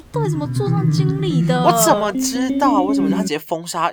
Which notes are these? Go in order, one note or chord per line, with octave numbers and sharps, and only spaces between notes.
D3
D#3
C#3
B2
C3
E3
D#3
D3
C#3
C#3
D#3
E3
F3
G#3
C4
C4
C#4
D4
D4
C#4
G3
F#3